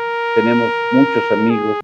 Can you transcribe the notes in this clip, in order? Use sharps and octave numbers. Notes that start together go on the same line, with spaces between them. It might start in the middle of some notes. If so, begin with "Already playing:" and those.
Already playing: A#4
G#4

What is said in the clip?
Tenemos muchos amigos,